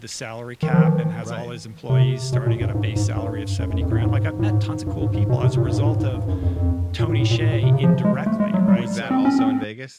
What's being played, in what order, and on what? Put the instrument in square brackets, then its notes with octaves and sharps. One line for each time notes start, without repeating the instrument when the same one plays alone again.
[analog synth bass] D#3
F3
D#3
E3
C3
B2
A#2
G2
G#2
G#2
G2
F#2
F#2
F2
A2
G#2
A2
G#2
G2
G#2
G#2
B2
C3
A#2
G2
G#2
A2
G#2
G2
F#2
F2
F2
A#2
A2
A2
A#2
A2
A#2
C3
C#3
F3
G#3
A3
G#3
F#3
G3
C4
C#4
C4